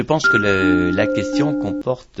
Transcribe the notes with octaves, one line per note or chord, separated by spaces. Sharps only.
G4 F6
D4
C5
D4